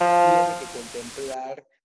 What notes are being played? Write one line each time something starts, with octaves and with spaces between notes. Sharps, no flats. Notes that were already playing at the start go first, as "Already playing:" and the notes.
F3